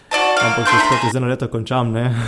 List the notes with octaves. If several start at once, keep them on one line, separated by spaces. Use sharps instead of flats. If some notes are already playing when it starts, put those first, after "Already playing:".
F#4 D5 D#5 A5
A#3 F5
A3 D4 C6 G6
E5 A#5 B5
G#5 A#5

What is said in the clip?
Ampak čez, ko čez eno leto končam, ne.